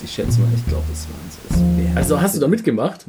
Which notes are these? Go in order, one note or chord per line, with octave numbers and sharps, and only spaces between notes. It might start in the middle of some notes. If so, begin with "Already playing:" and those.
A#2 B3
D#2
D#2 F3
F2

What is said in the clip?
Ich schätze mal, ich glaube, es waren es wären. Also hast du da mitgemacht?